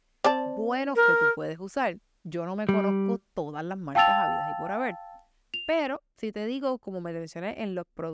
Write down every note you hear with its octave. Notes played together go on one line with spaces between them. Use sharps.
C4 D5 A5
A#4
G3
F5 G5 A5 E6 A6 F7
F7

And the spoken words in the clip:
buenos que tú puedes usar. Yo no me conozco todas las marcas habidas y por haber. Pero si te digo, como me mencioné en los